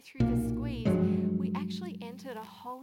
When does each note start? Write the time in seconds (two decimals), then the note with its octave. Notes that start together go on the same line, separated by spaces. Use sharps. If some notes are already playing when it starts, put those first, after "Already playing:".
0.20 B1 A#2 A#3
0.85 G2 F3 F#3 G#3